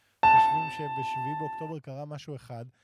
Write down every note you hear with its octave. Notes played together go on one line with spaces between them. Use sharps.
A5